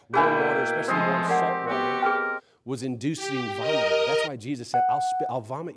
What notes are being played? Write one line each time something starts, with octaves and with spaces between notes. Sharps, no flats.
B2 A#3 E4 G#4 B4 G5 G#5
F3 G#3 A3 B3 C4 C5 D#5 C6
G4 A#4 D5 F#5
B3 F#4 G4
G#4 A#4 B4 G5
G4
A#4 D#5
F#5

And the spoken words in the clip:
warm water, especially warm salt water, was inducing vomiting. That's why Jesus said, I'll, spit, I'll vomit